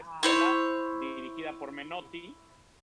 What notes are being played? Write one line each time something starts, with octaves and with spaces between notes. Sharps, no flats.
E4 C5 C#5